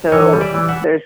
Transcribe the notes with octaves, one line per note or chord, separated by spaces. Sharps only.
E3 C#5 D#5
G3
D5 E5
E3
E5 F#5